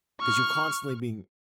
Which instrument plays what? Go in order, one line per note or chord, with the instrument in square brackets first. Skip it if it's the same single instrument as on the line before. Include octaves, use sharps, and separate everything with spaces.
[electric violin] C#6 F6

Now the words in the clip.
Because you're constantly being